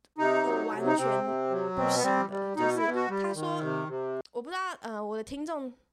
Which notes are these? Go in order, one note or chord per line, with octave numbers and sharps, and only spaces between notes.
C3 D#4
F#3
C3
D#4
C3 C4
C3
F#3
B2 C4
B3
G3 C4
G3
B2 D#4
E4
B2
F#4
G3
D#3
C3
C3